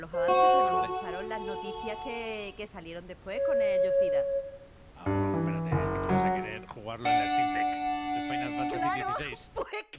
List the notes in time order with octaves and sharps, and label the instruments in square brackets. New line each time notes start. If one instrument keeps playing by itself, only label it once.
[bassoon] C5
[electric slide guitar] F#4
[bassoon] A4
[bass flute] C#5
[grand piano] G2
E3
F#1
F#3
[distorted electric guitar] D4 [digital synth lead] F#5